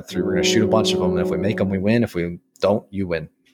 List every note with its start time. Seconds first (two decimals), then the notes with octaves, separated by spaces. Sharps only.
0.12 G#2 F#3